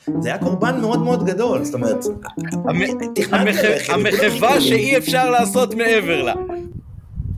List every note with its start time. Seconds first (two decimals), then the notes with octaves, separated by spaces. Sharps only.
0.07 D#3
0.15 E3
0.41 F3
0.46 F#3
0.62 E3
0.77 E3
0.94 E3
1.10 F3
1.22 F3
1.46 C4
1.57 D4
1.81 B3
1.93 B3
2.05 G#3
2.37 E3
2.52 F3
2.64 B3
2.77 C4
2.89 B3
3.01 A#3
3.16 G#3
3.33 G3
3.96 G#3
4.12 A3
4.27 A#3
4.43 A3
4.55 A#3
4.67 A3
4.78 G#3
4.91 D#3
5.07 E3
5.23 D#3
5.39 G3
5.54 G3
5.70 A3
5.86 B3
6.02 C#4
6.12 F#4
6.18 F4
6.35 F#4
6.49 F4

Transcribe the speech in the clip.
זה היה קורבן מאוד מאוד גדול, זאת אומרת, המחווה שאי אפשר לעשות מעבר לה.